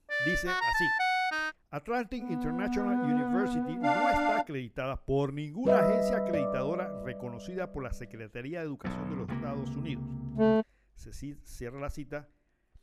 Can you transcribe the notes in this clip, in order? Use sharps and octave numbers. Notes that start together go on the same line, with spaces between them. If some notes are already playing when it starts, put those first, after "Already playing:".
D5
F#4
A#5
A5
F#5
D#4
B3
D4 F5
G3 B4 D#5 E5
D5
B1 E2
C#2 C3 A#3
A3